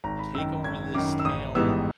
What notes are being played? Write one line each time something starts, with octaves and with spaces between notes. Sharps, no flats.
G#1 A#5
B5
F#2 D#3 E6
G#1 G#6
F#2 D#3 D6
E6
A1 D#6
G#2 E3 G3 B3 E6